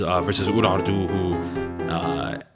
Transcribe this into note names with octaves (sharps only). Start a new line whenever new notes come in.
C#3 A4
F2
A4
E3
A4
E3
C#3 G4
F2 G#4
F2 G4
E3 G4
C#3 G#4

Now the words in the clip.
uh, versus Urartu, who uh,